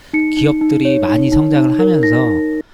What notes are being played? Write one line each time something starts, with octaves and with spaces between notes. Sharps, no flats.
D#4 C#7
D#4
D#4
C#5
D#4
D#4
D#4
A#4
D#4 A#6
D#4